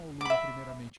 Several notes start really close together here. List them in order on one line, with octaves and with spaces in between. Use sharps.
D6 B5 E5